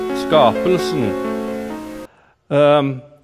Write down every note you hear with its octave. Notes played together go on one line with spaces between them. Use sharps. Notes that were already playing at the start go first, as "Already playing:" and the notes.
Already playing: A3 F#4
C#4
A3
C5
F#4
C#4
A3
C5
D#4